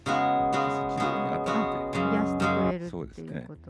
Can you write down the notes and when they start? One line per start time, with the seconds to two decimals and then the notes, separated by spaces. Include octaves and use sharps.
0.06 C#3 G#3 B3 F#4
0.53 C#3 G#3 B3 F#4
0.97 C#3 G#3 B3 F#4
1.46 C#3 G#3 B3 F#4
1.93 F#2 C#3 G#3
2.40 F#2 C#3 G#3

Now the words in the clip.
治療に当たって。癒してくれるそうですね。